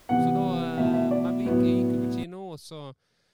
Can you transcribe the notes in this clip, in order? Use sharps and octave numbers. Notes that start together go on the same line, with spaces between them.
C3 E3 B3 F#5
B2 A3 E4 E5
E5
D5
A2 F#3 B3 E4